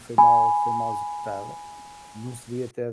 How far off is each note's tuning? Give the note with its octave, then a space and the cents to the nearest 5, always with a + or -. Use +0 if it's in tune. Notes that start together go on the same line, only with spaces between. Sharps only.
G#5 +0 B5 +0